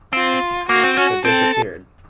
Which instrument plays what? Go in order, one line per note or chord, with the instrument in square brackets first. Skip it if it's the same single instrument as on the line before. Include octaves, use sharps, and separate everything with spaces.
[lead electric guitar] C4 [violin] F4
[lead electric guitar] A#3 [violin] F#4
[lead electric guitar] C4
[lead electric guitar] C#4 [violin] F#4
[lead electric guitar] C4 [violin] A4